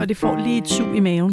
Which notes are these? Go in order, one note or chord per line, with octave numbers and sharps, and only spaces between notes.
D#3
G3 C4 E4